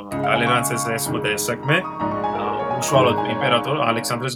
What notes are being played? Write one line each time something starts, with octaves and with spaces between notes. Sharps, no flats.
C#2 C#3 G#3 D#5
F5
G#5
C#6
F2 D#3 G#3
A#5
C#6
D#6
A#1 G#2 G#3 D#4 A#5
C#6
G#5
A#4
A#4
C#5
G#5
D#5
C#6
G#1 G#2 D#3 G#3 A#5
A#5
G#5
C#5
F5
C#6